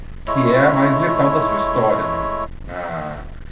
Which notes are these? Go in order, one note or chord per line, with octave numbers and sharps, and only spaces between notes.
G#3 A3 E4 C#5